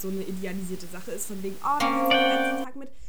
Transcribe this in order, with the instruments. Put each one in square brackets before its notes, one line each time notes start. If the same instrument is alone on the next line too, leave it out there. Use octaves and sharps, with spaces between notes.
[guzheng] A#3 C4 C#4
[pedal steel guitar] D5 F#5 G5